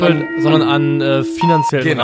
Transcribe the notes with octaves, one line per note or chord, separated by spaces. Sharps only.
E4
A#5